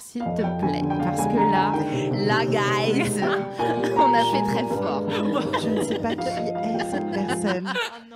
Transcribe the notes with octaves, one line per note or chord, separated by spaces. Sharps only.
F5
F2 D#5
F2 G5
D3 G#5
D3
G5
D3 F5
G#3 G#5
D3 A#5
G#3 G#5
D#3 G5
C3
C3
C3
C3
C3
G#3
C3
G3 G5
G3
A#2 G#5
G3
G3 A#5
A#2
A#2 G#5
A#2
G2
G#3
G2
D#3
G2
G2
G2
G2
F3 F5
F3 D#5
G#3 F5
F3 G5
G#2 G5
G#2
G#5
F3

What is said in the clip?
s'il te plaît? Parce que là, là, guys, on a Je fait ne- très fort. Je ne sais pas qui est cette personne.